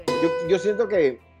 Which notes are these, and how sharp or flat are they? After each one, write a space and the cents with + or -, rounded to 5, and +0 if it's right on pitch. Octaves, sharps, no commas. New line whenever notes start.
B4 +20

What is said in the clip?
yo, yo, siento que,